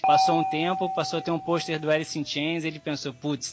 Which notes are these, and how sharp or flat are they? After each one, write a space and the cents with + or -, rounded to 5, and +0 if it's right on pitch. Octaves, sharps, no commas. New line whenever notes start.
G5 -45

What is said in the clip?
Passou um tempo, passou a ter um pôster do Alice in Chains, ele pensou, putz,